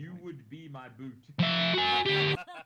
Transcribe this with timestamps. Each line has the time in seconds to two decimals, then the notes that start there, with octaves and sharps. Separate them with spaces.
1.39 F3 E5
1.74 F#4 G#5
2.06 D2 G4